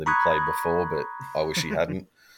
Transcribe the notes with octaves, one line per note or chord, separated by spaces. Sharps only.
A#5 B5 C#6 D#6 F#6 G#6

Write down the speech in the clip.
that he played before, but I wish he hadn't.